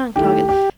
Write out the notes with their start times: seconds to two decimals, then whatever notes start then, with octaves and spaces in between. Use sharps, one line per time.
0.16 D#3 A3 E4 G4
0.49 G4